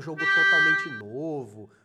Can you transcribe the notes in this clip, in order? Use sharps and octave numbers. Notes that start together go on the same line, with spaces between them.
G4